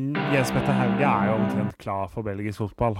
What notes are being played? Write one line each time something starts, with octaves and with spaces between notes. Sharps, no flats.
C2 G3